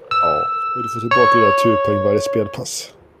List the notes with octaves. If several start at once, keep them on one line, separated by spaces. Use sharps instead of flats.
E6
C#5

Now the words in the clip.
Ja. Och du får tillbaka dina turpoäng varje spelpass.